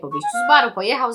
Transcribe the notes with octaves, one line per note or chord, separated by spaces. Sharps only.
C#6
G#5
F5